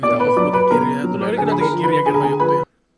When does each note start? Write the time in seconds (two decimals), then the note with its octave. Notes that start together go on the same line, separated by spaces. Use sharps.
0.02 B2 D5 D6
0.20 B4 B5
0.36 F#3 D5 D6
0.53 B4 B5
0.70 B2 A#4 A#5
1.04 F#3
1.38 D3 G#4 G#5
1.52 B5
1.61 A#4 A#5
1.72 F3
1.83 B4 B5
2.06 D3 G#4 G#5
2.14 A#5
2.22 G#4 G#5
2.40 F3 B4 B5